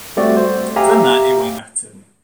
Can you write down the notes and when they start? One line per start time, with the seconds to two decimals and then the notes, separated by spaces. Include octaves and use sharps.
0.17 G3 A3 C4 F#4 D5
0.37 C5
0.76 G4 E5 F5 G#5 A#5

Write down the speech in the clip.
Dyna yw ein natur ni.